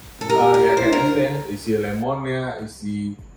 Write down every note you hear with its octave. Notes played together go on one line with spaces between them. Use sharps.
A4
G4 A#4
A#4
E4 C5
D4
A#4
D4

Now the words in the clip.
uh, ya kayak es teh isi lemonnya isi